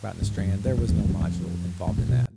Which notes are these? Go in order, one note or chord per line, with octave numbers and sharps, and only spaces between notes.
G#2
F#2
G#2
E2
E2
G#2
F#2
G2
F2
G#2
A2
B2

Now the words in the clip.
about in the Strand, there was no module involved in that.